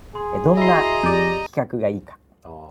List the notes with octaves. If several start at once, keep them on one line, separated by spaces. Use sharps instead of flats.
G#4 C6
E4 F#4 D#5 A#5 C6 E6
F2 G4 D5 G6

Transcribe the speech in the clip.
えどんな企画がいいか。